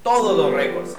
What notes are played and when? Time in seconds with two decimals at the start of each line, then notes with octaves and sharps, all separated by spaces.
0.17 F3 G3 B3 G4 A4